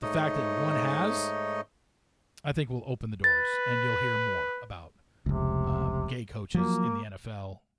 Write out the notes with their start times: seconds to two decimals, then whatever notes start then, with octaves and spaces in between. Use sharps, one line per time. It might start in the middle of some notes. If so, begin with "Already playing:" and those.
0.03 G#2 A3 D#4 C#5 D#5
3.24 B4 A6
5.26 F1 C#2 C3
6.54 F3 F#3 A#3